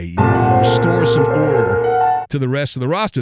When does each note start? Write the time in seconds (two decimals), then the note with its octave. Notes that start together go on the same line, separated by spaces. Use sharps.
0.17 C2 A#2 A3 A5
0.35 F#5
0.51 C5
0.62 A#4
0.67 A4
0.84 A#4
0.95 A4
1.01 A#4
1.18 A4
1.30 C5
1.43 A#4
1.55 A4
1.68 A#4
1.84 F#5
2.01 A5